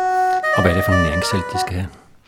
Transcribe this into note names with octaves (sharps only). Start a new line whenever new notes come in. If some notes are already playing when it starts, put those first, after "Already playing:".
Already playing: F#4
D#5
D5
D#5
D5
D5
A#4
B4
F#4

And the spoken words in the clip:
Og hvad er det for nogle næringssalt, de skal have?